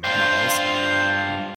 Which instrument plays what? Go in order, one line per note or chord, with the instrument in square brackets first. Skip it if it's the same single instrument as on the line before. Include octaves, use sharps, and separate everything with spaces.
[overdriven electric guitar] G2 F4 [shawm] C5